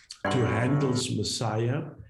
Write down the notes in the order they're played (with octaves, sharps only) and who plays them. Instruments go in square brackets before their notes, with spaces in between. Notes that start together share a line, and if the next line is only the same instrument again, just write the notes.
[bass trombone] B1 [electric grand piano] G2 [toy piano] D5 F#5 C6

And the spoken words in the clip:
to Handel's Messiah